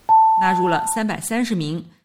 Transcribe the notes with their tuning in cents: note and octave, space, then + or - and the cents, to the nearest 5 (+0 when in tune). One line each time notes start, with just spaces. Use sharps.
A5 +10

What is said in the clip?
纳入了三百三十名